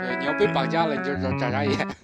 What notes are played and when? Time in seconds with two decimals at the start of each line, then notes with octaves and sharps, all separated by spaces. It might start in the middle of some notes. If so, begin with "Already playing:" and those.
Already playing: F#3
0.10 E4
0.28 C#4
0.45 E3
0.62 A3
0.80 A3
0.97 F#3
1.15 F#2
1.31 C#3
1.49 G#2
1.67 G3